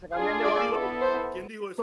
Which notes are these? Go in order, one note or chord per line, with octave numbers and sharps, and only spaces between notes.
D4 F4 G#4
D5
B3 E4 A4
C5